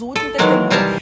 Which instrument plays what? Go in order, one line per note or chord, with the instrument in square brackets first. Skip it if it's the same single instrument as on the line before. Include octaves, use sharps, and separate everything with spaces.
[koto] A4
D#3 E3 F#3 G#3 A#4
C3 G3 G#4 A#4 A5